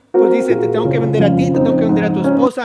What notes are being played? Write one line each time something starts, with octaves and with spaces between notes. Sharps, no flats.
C4 F#4 A#4
A#2 F4 G#4
F#1 C#4 F4
F2 C#4 F4
C4 D#4
G#2
C#4